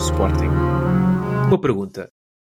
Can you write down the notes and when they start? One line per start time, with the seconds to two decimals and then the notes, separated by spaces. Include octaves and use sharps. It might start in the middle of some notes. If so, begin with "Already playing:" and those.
Already playing: D#2 C#3 F3
0.50 F3
0.85 F#3
1.21 C3 G#3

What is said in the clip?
Sporting. Uma pergunta: